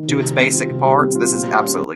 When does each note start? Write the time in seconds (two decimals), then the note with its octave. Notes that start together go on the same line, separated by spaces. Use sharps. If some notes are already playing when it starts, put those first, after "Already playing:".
Already playing: D#3
0.08 C3
0.24 G3
0.40 C4
0.54 F4
0.70 C3
0.85 G3
1.01 C4
1.15 F4
1.31 A#2
1.46 G3
1.62 C#4